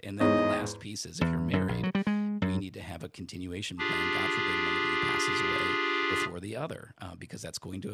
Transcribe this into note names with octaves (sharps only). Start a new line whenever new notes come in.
E2 G#2 C#5 D#5
E2
F#2
A#1
F#3
G3
G#3
F#2
D4 F4 G4 G#4